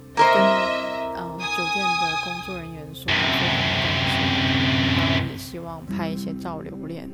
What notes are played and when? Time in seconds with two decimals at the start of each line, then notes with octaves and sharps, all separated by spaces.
0.17 A#3 A#4 C5 D#5 E5
1.41 G#5 D#6
3.09 F#2 C3